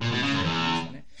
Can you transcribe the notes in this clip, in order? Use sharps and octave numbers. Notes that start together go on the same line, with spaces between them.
A#2
B2
C#3
F#2
E2